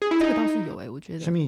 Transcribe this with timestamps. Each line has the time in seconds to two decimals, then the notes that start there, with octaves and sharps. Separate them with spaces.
0.02 G#4
0.11 E4
0.21 D#4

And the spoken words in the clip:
这个倒是有哎、我觉得